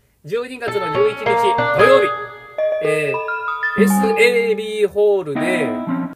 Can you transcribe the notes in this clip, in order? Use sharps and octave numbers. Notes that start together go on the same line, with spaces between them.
A4
C#4
A#3
D4
G#4
D#5
D#5
A4
E7
B5
F6
D#6
A6
G3
G#5
A4
B3 D#4 E4 D#5 G5
F3 C4 C#4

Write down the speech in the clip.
12月の11日、土曜日。えー、SAB ホールで、